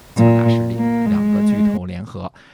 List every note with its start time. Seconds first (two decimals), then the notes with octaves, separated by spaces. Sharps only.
0.17 A#2
0.76 A#3
1.06 G#3